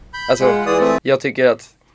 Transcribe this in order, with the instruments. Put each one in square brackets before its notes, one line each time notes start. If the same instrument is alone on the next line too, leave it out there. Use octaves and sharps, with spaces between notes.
[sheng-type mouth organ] B5 G6
[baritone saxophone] G#3 [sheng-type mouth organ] F4 F#5
[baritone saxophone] E3 [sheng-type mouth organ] G#4 D5 D#6
[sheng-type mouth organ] A3 C4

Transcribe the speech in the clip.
Alltså, jag tycker att